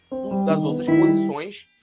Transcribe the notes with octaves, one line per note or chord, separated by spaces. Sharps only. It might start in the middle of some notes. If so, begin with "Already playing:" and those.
C4
G3
D#3
B3
D#3 E4
G3